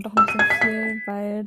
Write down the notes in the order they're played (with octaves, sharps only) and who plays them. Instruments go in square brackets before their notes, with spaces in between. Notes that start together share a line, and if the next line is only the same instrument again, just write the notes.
[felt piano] E6
D#7
G#6
B6
B6